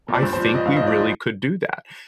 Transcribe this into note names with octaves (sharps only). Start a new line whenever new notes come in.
A#2
D5
G2 C5
C5
F3
D5
F3 D#5
G2 F5
D#5
F3
D5
D#5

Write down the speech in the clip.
I think we really could do that.